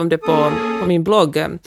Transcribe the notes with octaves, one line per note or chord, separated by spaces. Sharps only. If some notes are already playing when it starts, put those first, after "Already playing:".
A#3 C#4 G#4 A4 D#6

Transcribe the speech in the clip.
om det på, på min blogg.